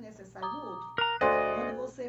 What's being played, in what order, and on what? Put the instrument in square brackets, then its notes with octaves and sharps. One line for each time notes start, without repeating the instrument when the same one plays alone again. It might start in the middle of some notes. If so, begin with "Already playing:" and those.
[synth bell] A#5 D6 D#6
[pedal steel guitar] A#4 A#5 [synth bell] F#6
[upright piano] D2 D5 C6 [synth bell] F#4 A4 C5 [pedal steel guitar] D#5